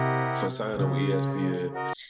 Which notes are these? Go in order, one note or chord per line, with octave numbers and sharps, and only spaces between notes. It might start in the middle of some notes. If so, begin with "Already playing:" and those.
Already playing: C3 E4 G4 A#4 D#5 F#5
C#3
F#4 A#4 D#5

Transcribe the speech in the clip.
for signing with ESPN.